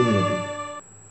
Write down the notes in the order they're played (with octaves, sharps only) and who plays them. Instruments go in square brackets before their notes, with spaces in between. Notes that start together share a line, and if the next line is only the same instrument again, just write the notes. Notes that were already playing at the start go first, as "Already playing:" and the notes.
Already playing: [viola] D4 [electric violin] D5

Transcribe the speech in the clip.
em minha vida.